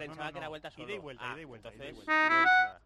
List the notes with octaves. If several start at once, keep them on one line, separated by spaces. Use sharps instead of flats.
D#4
E4
F#5